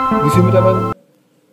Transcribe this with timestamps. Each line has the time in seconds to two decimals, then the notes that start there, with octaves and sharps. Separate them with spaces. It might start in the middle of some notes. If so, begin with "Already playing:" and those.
Already playing: C4 C6 E6
0.11 A3
0.33 A2
0.56 F#3